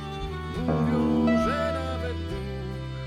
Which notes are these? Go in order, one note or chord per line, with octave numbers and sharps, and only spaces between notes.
D#2
E5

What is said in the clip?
Mówią, że nawet Bóg